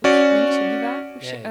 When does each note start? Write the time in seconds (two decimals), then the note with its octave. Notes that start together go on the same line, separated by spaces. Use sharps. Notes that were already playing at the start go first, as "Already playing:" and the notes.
0.04 C#4 F#4 D5